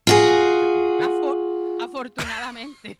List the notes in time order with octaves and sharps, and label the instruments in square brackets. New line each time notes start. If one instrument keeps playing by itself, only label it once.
[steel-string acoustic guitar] F4 F#4 G#4